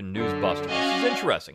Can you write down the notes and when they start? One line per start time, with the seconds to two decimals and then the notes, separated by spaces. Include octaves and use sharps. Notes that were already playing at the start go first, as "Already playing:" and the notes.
0.15 F#2 D3
0.71 C#4 F#4 D5 D#5 F5 G#5